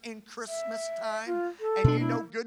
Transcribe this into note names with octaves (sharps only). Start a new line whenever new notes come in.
E5
F4
A4
B2 D4
E4